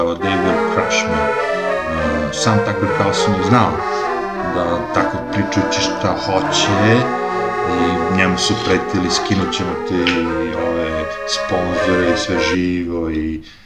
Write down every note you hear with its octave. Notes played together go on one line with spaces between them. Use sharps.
C#3 F4 G4
A3
G#4 A#4
F#3
A4 B4
A3
C#3 A4 B4
C#3
D5 E5
F#3
C#5 D#5
E2
G2 C5 D5
D#3
A#3 A#4 C5
G2
D#3 A4 B4
F#3
G#4 A#4
G2 A#4
G4 A4
G2
G3 F#4 G#4
B2
F4 G4
G3
E4 F#4
B2
B2 D#4 F4
B2
D4 E4
B2
D4 E4
A#3
B3
F#2
D3
D3
F#2 D#4 F4
B3 G4
E4 F#4
B3
F#4 G#4
F#3
A#2
A#2
B3
A#2
A#2
A#2
B3
G3
G#2 F4 G4
B3
G4 A4
G#3
G#4 A#4
B3
D#3 A4 B4
B3
A#4 C5
G#2
C#5 D#5
G#3
G#3
G#3
G#3
G#2
G#2 C5 D5
G#2 D#5
C5 D5
G#2
A#4 C5